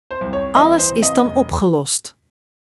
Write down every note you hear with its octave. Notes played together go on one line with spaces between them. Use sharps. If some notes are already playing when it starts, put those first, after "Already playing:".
C5
C2
C#5
E3 D#5
C5
C3
D#5
E1